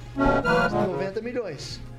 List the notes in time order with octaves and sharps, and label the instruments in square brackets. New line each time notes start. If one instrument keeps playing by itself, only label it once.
[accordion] D#2 B2 A3 C#4
E3 F#3 A3 A#3 B4 F6
A#2 D3 G#3
C#3